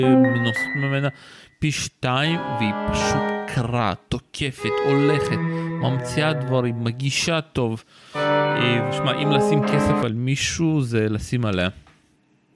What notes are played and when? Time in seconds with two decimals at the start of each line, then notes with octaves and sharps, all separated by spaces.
0.03 C4
0.24 A#6
0.56 B6
2.25 C3 D4 G#5 B5 F6
2.64 G#3 F#5 A5 D6
3.00 A#4 G5
4.59 G#4 B4
5.22 E3
5.82 B2
8.15 D3 G3 F#4 B4 D5 A#5 E6
8.57 C4 D#6
9.21 G#3 G#4 D5 G#5
9.62 D3 C4 E4 D#6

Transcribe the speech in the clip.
מנוסות ממנה פי שתיים והיא פשוט קרה תוקפת הולכת ממציאה דברים מגישה טוב. אה, שמע, אם לשים כסף על מישהו זה לשים עליה.